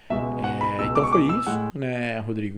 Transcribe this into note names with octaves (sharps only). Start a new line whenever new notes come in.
C#2 B2 G#3 E5
F#5
B5
C#2 B2 G#3 E6
D6
C#6
D6
E6
A2 G#3 F#5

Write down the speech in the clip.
É, então foi isso, né, Rodrigo?